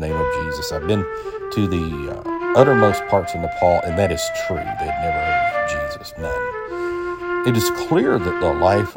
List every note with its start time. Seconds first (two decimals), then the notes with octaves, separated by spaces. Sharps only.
0.09 B4
0.58 B4
0.70 A4
0.81 G4
0.92 A4
1.24 G4
1.32 A4
1.40 G4
1.90 F4
2.24 E4
2.40 F4
2.57 G4
2.90 F5
3.07 F5
3.23 F5
3.89 E5
4.55 F5
4.65 G5
4.76 G5
4.87 F5
5.53 D5
6.19 B4
6.52 A4
6.69 F4
7.18 F4
7.85 F4
8.01 G4
8.18 F4